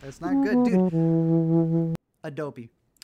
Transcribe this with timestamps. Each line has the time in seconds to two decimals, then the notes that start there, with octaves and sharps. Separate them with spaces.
0.25 E4
0.29 C#4
0.50 B3
0.70 F#3
0.91 E3